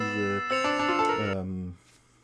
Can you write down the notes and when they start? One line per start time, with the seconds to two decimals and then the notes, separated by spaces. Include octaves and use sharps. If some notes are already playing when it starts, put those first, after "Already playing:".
Already playing: B3 E6 A6 C7 E7
0.50 C4 E6 A6 C#7 F7
0.64 D4
0.79 D4
0.89 F4
0.99 A4
1.09 A#4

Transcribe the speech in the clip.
Diese, ähm,